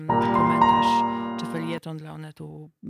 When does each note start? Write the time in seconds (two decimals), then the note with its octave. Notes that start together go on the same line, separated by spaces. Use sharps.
0.08 A#2 G3 A#3 A#5
0.35 C6
0.62 A#5